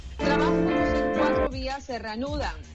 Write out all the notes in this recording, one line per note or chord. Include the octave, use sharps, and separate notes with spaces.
A2 F3 A3 D4 A4
A3 D4 F4 C5
A3 D#4 G4 C5